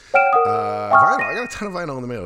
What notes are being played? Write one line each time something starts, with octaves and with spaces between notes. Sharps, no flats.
C#5 F#5 G5 F6 D7 E7
A#4 F#5 D#6
E5 G5 G#5 C#6 D#6 F6
A#6 D#7